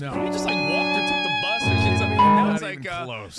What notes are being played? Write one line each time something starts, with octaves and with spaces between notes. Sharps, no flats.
F#3 D4
G#5
F#2 A2
D#3 G#3 B5